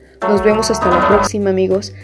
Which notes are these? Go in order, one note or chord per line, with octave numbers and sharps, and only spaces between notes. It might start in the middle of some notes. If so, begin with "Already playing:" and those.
F#3 A3
B3 D#4
G3 B3
F#3 A3
G3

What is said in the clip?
Nos vemos hasta la próxima amigos.